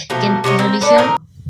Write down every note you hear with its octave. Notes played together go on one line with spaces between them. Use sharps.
B2 F3 A3 A#3
C3 F#4 C#5 D#5
C4 A#4
C#4 A4 B4 D5
A2 C4 A#4 D#5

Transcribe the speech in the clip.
que en tu religión